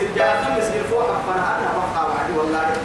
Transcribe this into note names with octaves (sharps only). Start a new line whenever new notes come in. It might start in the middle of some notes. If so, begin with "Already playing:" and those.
C#5 E5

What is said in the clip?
الجهنم مسك الفوح فانا أنا بقى وعدي والله